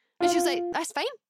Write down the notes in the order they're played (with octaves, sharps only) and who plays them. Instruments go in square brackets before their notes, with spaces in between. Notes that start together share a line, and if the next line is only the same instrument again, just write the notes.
[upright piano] F4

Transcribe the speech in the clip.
And she was like, that's fine.